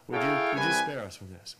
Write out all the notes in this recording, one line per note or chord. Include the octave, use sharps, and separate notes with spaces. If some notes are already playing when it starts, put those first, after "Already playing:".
E4 G#4 A4 C#5 F5 G5
C2 B4 G#5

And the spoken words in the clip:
Would you, would you spare us from this?